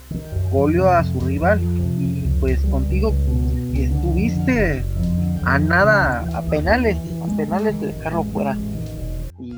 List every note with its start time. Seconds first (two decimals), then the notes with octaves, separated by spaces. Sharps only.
0.10 D#3
0.32 F#2
0.53 F2
0.74 C3
0.95 F2
1.16 F2
1.37 F2
1.58 F3
1.79 C3
2.01 F2
2.21 C#2
2.43 C#2
2.64 G3
2.85 C#2
3.06 C#2
3.27 B2
3.48 B2
3.69 C#2
3.90 D3
4.11 F2
4.32 D3
4.53 F#1
4.74 F#1
4.96 F2
5.17 D3
5.37 F2
5.58 E3
5.80 C#3
6.01 D#2
6.22 E3
6.43 D#2
6.64 D#2
6.85 E3
7.07 E3
7.28 G#3
7.48 G#3
7.69 D#3
7.90 A1
8.11 G#3
8.33 G#3
8.54 A1
8.75 D#3
8.96 E1